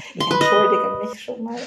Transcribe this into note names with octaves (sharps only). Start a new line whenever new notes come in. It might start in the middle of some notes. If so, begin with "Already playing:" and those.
C6
B4
D#5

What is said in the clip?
Ich entschuldige mich schon mal.